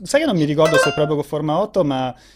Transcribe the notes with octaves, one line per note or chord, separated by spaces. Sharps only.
E5
C5
F5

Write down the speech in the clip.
sai che non mi ricordo se è proprio con Forma 8, ma